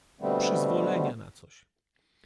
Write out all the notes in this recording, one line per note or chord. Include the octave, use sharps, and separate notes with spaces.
B2 D3 G3 A3 B3 C4